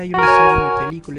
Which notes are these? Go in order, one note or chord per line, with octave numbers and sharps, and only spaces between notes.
F#4 A#4 C#5 G#5